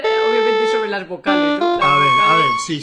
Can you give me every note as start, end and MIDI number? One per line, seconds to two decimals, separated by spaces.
0.05 0.93 69
1.27 1.55 62
1.61 1.76 65
1.82 2.64 85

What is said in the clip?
Obviamente sobre las vocales, ¿no? Las A ver, a ver, sí,